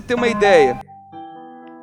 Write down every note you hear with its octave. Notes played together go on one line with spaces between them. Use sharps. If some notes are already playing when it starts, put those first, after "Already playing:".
G#3
G5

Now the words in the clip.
ter uma ideia.